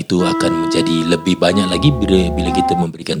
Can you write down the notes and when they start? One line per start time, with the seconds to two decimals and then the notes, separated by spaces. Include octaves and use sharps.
0.20 E4
1.52 C#4
1.69 D2
2.46 C4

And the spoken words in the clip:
itu akan menjadi lebih banyak lagi bila, bila kita memberikan